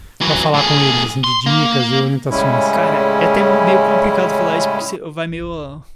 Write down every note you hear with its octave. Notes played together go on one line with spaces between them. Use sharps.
E3 F#3
A2 G#4
C6
A#3
A2 C#3 G3 G#3 C#4 E4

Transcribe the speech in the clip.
para falar com eles, assim, de dicas e orientações? Cara, é até meio complicado falar isso porque você vai meio